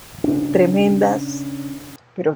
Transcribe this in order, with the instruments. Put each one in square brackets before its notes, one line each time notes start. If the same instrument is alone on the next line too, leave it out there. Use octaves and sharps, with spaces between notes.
[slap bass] C#3 C#4 D4